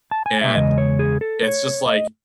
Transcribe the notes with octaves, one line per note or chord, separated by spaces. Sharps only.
A5
G#5
E5
E2 C#3 G#3 D#5
C#5
G#4
A4
C#5
D#5